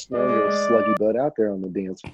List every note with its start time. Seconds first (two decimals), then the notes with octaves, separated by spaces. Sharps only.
0.14 G#3 D5
0.29 G#3
0.44 G#3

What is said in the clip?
You know, your sluggy butt out there on the dance.